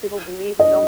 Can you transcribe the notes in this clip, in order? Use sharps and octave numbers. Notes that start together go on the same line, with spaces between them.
D#5